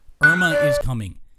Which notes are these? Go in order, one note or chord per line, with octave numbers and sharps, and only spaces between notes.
F#6
D5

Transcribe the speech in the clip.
Irma is coming.